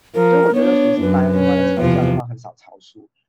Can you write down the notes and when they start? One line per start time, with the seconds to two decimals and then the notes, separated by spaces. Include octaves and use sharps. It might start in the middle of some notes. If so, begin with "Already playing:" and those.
0.15 F3 A#4
0.55 B3 D4 C#5
1.02 F#2 B4
1.36 C#4
1.80 E2 C3 F3